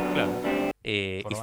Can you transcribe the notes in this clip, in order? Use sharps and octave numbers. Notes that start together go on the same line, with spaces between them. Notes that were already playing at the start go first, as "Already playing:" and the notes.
Already playing: F#2 D3 F#3 B3 D4
D2 D3 G3 C4